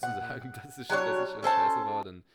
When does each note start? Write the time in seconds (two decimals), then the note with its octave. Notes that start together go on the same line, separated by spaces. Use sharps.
0.03 F#5
0.90 F#3 G3 D4 C#5
1.43 C#4 A4 C5 A5